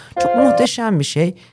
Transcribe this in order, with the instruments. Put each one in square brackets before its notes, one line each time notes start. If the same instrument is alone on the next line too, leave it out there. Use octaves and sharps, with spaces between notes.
[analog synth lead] F4 [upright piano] C5
[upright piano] D5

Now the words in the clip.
çok muhteşem bir şey.